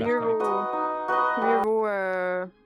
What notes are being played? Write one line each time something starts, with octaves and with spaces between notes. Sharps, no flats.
D#4
F#4 B4 D#5
D#4
F#4 B4 D#5
G3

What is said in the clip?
la Mieux tête. vaut, mieux vaut euh,